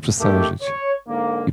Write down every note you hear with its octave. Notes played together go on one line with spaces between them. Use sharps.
A3 A#3 D#4 G4
C#5
G#2 D3 A#3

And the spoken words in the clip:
przez całe życie. I